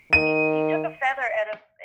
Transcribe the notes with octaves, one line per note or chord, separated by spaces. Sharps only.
D#3 D#7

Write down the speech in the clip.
He he took a feather out of